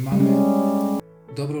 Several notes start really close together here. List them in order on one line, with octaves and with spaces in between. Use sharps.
G3 G#3 C#4